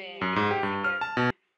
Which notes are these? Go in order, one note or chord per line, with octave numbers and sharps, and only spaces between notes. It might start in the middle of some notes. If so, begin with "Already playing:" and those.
F#2
G#2
G4
G2
F6
A5
B2